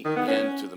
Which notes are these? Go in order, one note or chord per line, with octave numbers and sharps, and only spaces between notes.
D#3
B3
C#4